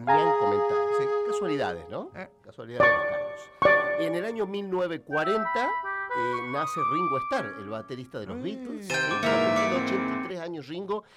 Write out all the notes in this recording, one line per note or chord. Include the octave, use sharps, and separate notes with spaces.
G#4 F5 G#5 A#5
D5 C#6
D5 C#6
G5
E5
B5
G4
B4
C#6
D#6
D6
C#4
C3 C5 G5 G#5 A6 D#7
G#2 D6
G#2 E3 A#3 F#4 A4 A#4 E5
D5 D6 C#7
C4